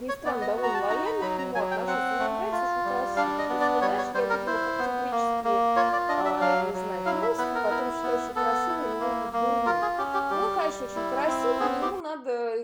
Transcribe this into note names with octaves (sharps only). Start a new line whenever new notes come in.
C#5
B3 D5
D#5
F#4
A#5
A5
D#4 A#5
B5
F#3 B5
A#5
F#3 G#5
G5
C4 F#5
A3
F4
G3
D4 F5
D#5
B3
D5
G3 C#5
C#5
G3 C5
A#4
E4 C5
B3
A#3
A#3
F4 C#5
D5
D4 D#5
E5
F#3 F5
F#3
E4 F5
E5
B3 B4
A#4
E4
B3
B3 A4
E4
A#3
A#3
F4 A#4
G#4
C#4 G4
G4
G3 G4
G3
E4
C4
B3 G#4
G4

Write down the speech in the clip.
ни странно, довольно лояльно к нему отношусь. Он мне нравится, что он красивый. То есть, вот знаешь, я, видимо, как те греческие э, не знаю, философа, который считает, что красивый не может быть дурным. И он, конечно, очень красив, но ему надо